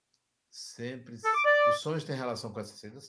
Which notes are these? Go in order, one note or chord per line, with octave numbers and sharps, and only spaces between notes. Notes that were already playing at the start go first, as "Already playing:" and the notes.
A4
D6
D5